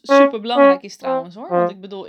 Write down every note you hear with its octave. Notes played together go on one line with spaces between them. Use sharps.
C#4
C#4
C4
F3